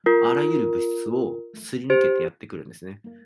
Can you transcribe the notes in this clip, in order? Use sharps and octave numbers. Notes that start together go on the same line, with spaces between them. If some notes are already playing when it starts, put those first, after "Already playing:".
F4 A#4
G4 C5